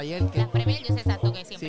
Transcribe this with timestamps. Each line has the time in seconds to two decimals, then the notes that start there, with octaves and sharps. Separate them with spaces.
0.20 F#2
0.37 A#2
0.54 A#2
0.66 G#2
0.89 G#2
1.06 F#2
1.23 A#2